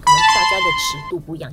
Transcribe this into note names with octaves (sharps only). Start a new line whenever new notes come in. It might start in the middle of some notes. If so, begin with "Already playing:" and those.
B5
A5
C6